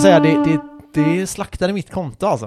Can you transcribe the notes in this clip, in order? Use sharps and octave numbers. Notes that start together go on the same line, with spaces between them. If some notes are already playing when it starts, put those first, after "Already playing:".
Already playing: D4
D4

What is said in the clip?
säga det, det, det slaktade mitt konto alltså.